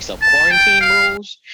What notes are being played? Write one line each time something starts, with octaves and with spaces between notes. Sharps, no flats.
A5
G5
F5